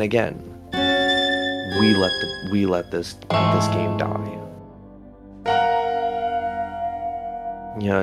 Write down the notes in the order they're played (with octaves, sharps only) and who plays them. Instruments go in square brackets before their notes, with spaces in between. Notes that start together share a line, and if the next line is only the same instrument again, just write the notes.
[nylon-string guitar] C#4 F#4 [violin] A6
[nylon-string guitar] G4 C5 [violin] G#6
[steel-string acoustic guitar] G#2 E3 C5 [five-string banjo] G#3 A3
[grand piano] A#4 F#5 A#5 [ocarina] F5